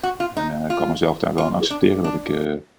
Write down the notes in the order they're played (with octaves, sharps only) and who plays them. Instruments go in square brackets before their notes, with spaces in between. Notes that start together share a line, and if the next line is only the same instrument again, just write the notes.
[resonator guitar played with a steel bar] F#4
F4
D#4
F4
F4
D4
D4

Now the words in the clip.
En uh, ik kan mezelf daar wel aan accepteren dat ik